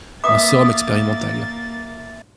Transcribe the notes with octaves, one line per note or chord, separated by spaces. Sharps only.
A#3 E5 D6 D#6 A6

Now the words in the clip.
un sérum expérimental.